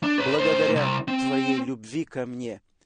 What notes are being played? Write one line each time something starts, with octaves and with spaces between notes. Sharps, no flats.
D4
B4 C#5
A2 C5
C2
C4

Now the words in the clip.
благодаря твоей любви ко мне